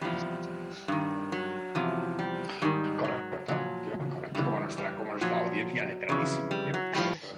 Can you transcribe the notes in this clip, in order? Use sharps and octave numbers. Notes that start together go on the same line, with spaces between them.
E2 C3 F3 G3
G2 D#3
F#3
E2 C3 F3
G3
G#2 D#3 G3
F#3
A#2 F3 F#3
G2 E3 G3
G3
A#2 F3 F#3
F2 C#3 E3
G3
F#3
A2 F3 G3